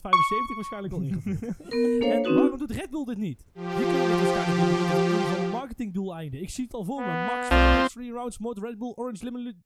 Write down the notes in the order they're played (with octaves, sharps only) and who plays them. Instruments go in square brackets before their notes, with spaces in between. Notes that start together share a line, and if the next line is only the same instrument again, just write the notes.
[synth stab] C#6
[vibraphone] B3 A#4
A#3 D4 A4 C5 C#5 F5
C4 C#4 D#4 F#4 B4
[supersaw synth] F3 G4
[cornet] B3
[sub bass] B1 [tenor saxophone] F3 [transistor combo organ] C4 [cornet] D5